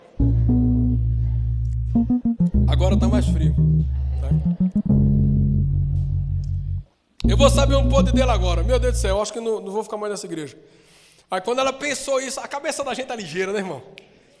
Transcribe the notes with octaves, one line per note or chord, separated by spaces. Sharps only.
B1 A#2 C#4
B3
A#3
B3
A#3
F3
C#2 B2 G#3
G#3
A#3
B3
F3
D#3
D#3
D#3
F3
F#3
G#3
F#3
F#1 F2 C#3 G#3
A#1 A#2 A#3
A#3
A#3
C#4
B3
F#3
B3